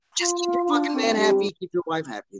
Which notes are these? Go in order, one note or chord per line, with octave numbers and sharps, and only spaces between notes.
F4
F4
D4
C4
G3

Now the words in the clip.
just keep your fucking man happy, keep your wife happy.